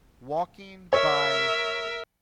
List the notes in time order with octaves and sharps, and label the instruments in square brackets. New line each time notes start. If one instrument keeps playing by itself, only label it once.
[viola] A#4 E5 [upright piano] C#5